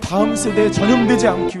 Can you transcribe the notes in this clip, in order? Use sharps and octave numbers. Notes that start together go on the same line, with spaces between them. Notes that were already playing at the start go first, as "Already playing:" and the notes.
C2 C3 G3 D4
E4
E4 G4
F4 A4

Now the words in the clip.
다음 세대에 전염되지 않기